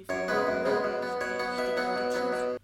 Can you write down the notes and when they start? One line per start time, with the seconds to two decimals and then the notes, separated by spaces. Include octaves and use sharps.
0.09 F#2 C#5
0.28 C#3 G#3 B3 B4
0.47 F#2
0.65 C#3 G#3 B3
0.84 B2
1.03 B3
1.21 B2 C#5
1.39 B3 F#5
1.58 B2 E5
1.77 F#3 B3 F#5
1.96 B2
2.14 F#3 B3
2.32 B2